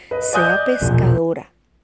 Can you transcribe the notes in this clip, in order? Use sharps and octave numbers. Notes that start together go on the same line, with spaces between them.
B4 D#5
D5 D#5 G#5 D#6 F#6 G6
E1 A#1